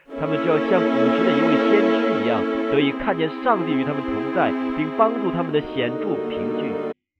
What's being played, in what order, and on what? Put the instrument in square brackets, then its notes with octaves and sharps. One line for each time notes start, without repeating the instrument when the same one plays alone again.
[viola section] A#3 C#4 E4 A4
C4 E4 G#4
D3 G3 A#3 D#4 F#4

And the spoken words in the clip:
他们就要像古时的一位先知一样，得以看见上帝与他们同在，并帮助他们的显著凭据。